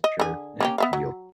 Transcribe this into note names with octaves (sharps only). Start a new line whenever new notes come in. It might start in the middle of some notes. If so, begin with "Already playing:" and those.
D#5
D3 G#4
A#3 C#4 G4
B3 E5 F5
F#3